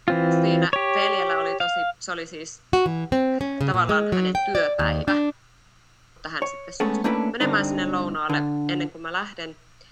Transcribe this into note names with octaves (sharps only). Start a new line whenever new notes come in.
E3 C4 F4
G4 C#5
F5
F#4
E3
C4
C#4
C#3
A#2
G#3
F#3
G5
D5
D#2
D4
C#5
G#3 A3 B3 C#4 G#4 A4
A3 A#3 C#4 D4 E4 B4
G2 D3 C4 D#4
D3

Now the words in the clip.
siinä veljellä oli tosi, se oli siis tavallaan hänen työpäivä, mutta hän sitten suostui menemään sinne lounaalle ennen kuin mä lähden,